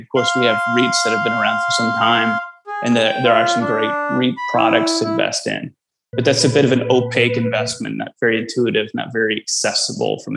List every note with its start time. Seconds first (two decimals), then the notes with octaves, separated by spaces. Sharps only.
0.16 F5 C6
2.67 G#4
3.05 G5
3.24 F4
3.60 D4
4.37 B5
4.54 E4
5.03 E4
6.13 A#2 B4